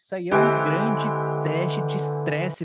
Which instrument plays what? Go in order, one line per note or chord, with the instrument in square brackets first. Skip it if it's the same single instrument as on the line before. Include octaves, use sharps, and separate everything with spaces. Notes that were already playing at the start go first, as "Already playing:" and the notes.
[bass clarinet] D3 [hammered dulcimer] E3 G#3 C4 [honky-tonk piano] G4